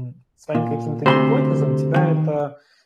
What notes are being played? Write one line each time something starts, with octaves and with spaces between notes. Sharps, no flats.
A#2
D2 C3 C5 B5 C6
D#3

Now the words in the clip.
своим каким-то гипотезам, тебя это